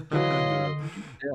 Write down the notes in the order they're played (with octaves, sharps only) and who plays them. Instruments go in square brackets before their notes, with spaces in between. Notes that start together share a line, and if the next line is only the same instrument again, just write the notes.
[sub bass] D3 [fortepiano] E3 F#3 [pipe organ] C#5 F5 [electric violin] D#5 C6